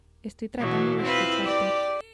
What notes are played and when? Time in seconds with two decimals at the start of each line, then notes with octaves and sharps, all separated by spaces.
0.58 B2 E3 F#3
1.02 C4 E4 F4 B4
1.44 G4 D5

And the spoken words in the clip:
Estoy tratando de escucharte,